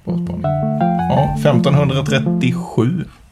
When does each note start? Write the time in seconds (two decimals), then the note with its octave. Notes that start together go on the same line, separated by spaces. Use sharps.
0.09 F3
0.26 F2
0.44 D3 E5 F#5
0.63 A3
0.81 F3 F5 G5
0.99 F2 F#5 G#5
1.17 D3 G5 A5
1.36 A3
1.53 F3
1.71 F2
1.91 D3
2.08 A3
2.27 F3